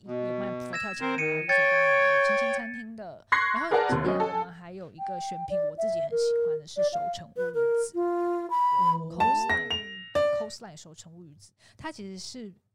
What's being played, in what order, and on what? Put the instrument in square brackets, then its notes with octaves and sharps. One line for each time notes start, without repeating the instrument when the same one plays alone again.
[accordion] B2
[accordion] E6 [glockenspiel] G#6 A#6 E7
[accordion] C4 A#4 C5
[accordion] D#3 [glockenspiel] C#7 D#7
[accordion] C#5 G5 [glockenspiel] G#6 A6 C#7
[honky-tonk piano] C6 C#6 F#6 G#6 A#6 C7
G#4 A#4 B4 D5 F#5 A5
D#2 C3
F#3 C#4 D#5
A4 G#5
[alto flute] G5
D5
E5
A#4
D5
F5
B4
A#4
F4
B5
[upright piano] A5
A#6
F7
D5